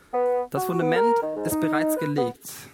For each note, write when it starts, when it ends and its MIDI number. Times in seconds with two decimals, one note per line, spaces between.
0.12 0.40 59
0.56 0.80 66
0.81 0.93 59
0.95 1.19 70
1.21 1.35 51
1.35 1.46 44
1.50 1.95 63
1.96 2.09 71
2.16 2.28 59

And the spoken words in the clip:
das Fundament ist bereits gelegt